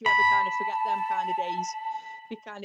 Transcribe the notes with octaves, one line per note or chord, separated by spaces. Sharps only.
A5 B5